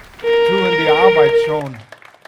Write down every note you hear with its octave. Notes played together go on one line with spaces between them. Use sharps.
A#4